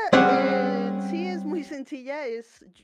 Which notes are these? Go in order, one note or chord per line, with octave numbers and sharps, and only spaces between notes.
G3 C4 C#4 G#4 F#5